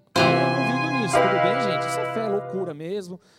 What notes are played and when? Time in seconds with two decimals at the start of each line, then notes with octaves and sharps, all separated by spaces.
0.16 C3 E3 F4 G4 C5 G5 G#5 C6
1.13 E4 G4 B4 D#5 F5